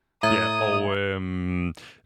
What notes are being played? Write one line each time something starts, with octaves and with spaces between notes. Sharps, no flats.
A2 E5 A#5 D#6 G#6